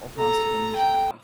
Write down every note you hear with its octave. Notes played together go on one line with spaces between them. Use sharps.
A4 A#5
G5